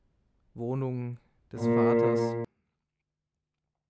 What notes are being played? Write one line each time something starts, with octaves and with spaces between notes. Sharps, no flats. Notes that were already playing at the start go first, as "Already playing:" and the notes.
A#2